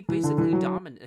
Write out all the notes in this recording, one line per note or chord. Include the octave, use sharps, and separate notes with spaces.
E3
D3
E3
F#3